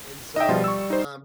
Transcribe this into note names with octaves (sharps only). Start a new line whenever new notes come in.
D#4 D#5 E5 G5
B2 F3 G3 F4
C#6 E6
D#4 C5